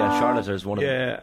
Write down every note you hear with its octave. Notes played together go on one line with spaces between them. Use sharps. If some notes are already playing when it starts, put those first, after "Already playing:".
Already playing: B3 D4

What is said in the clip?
yeah. Charlotte is one of them.